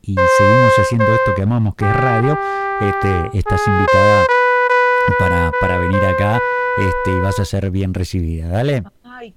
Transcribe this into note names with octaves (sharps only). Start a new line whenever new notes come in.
C5
C5
G4
G4
G#4
C5
B4
B4
B4
B4
C5
B4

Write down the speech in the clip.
y seguimos haciendo esto que amamos, que es radio, este, estás invitada para, para venir acá este, y vas a ser bien recibida. Dale.